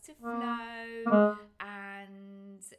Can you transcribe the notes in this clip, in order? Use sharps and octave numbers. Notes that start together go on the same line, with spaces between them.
A#3
A#3
G#3